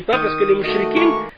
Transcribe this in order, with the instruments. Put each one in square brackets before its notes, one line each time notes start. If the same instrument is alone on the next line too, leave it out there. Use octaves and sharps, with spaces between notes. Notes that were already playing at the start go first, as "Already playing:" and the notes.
[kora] D#3 [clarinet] D#6
[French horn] A3 [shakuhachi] F#4 [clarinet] D#5
[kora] G#3 A#3 [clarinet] C#6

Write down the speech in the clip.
pas parce que les mouchriquines,